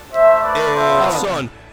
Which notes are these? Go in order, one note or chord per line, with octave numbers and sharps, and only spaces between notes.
A3 E4 C5 E5
B4 D5
B3 D4 F4 C5 E5